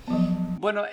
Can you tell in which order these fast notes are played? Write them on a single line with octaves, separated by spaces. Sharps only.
B3 F3 F#3